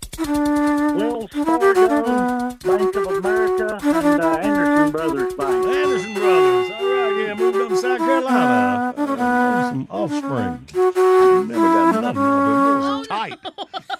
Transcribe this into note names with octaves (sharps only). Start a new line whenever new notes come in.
E4
D4
D4
E4
G4
F#4
D4
B3
F#4
F#4
G4
G4
F#4
D4
E4
D4
E4
D4
E4
F#4
G4
F#4
G4
F#4
G4
F#4
G4
F#4
F#4
E4
B3
D4
C#4
B3
E4
D4
C#4
B3
F#4
F#4
E4
A3
B3
C#4